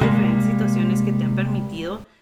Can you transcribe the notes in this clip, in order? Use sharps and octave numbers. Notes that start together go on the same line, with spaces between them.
C3 G3 G#3 A#3